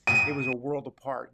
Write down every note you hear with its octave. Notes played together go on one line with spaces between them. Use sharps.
D#7